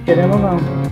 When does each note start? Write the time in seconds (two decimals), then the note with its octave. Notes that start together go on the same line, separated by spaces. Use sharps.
0.08 C#3 F#4
0.23 F3
0.37 F3
0.52 C#3
0.66 C#3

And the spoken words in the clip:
Querendo ou não.